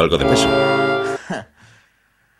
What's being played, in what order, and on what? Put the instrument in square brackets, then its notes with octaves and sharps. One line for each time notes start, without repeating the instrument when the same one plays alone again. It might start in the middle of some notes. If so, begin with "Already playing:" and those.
[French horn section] A2 C#3 [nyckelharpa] G4 F5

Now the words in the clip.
algo de peso.